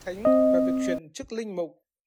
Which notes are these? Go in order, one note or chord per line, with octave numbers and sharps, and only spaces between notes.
C4 D#5